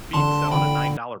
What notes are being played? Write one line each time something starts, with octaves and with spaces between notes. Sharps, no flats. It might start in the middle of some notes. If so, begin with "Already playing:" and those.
D3 A5 C6
D3 G5 B5